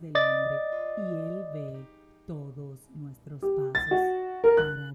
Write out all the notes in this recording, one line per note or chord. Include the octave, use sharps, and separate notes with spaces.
D5 D#5 A6
G4
A6
F#4
A#4
F#6